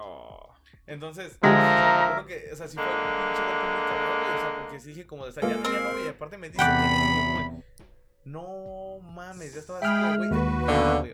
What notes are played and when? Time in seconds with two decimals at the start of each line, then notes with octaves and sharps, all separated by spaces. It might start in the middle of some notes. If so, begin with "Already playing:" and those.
1.43 D3 F3 G#3 G4 A#4 E5 A#5
2.77 D3 G#3 A#3
5.42 G#3 A#3 F4 A4
5.65 C4 A#4
6.59 E2 C3 D5 F#5 G5 B5
9.82 G#3 G#4 E5 G5 B5 F6
10.31 D#2 F#4 B4
10.68 F#2 B2 D3 F5